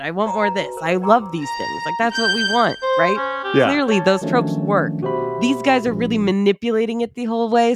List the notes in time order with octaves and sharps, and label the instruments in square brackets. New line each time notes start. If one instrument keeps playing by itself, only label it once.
[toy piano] C5 D5 D#5 A5 A#5
B4 D#5 G#5 A#5
F#4 B4
A#4 C5 E6
D5 G5 A#5 C6 D6 E6
[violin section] A#5
G6
[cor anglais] C5
C#4
G4
[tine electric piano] C#5 A5
D#3 F3 F#3 A3 C#4 D4
B2 F#4 G4 C5 E5 B5
A#1